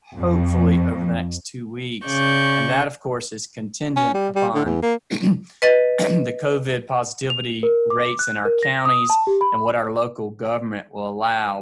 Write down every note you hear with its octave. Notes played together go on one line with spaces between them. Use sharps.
F2
C#3 D5 C#6 G6
C#4
G3
G3
D3
E2
A#3
B4 D#5 A6
F7
A#4
D6
F#6
A#4
A#6
D#6
A5
G4
B5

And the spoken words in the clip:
hopefully over the next two weeks, and that, of course, is contingent upon the COVID positivity rates in our counties and what our local government will allow.